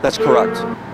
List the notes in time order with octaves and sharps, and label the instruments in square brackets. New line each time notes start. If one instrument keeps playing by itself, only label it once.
[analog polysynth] A3
[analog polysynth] F#3 A#3 [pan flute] A4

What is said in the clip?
That's correct.